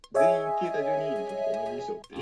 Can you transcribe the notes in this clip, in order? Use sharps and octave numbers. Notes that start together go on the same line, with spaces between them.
G#4 C#5 D#5 E5 G#5